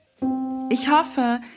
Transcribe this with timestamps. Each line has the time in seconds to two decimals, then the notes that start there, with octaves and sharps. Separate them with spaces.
0.22 C4